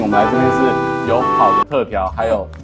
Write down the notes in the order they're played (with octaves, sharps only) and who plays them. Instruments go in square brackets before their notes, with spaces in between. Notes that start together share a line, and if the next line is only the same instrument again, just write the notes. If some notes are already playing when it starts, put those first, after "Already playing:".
Already playing: [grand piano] E2 D3 A3 C4 E4
[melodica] G4 B4
A4
[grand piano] C3 E3 B3 [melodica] G4 B4
[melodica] G4
[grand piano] D3 G3 B3 E4 [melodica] F#4 A4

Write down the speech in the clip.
我们来这边是有好的特调，还有。